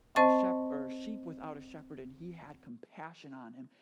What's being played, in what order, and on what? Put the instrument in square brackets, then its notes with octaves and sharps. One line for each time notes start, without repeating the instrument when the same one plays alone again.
[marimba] C4 C5 D#5 A5 C#6 A6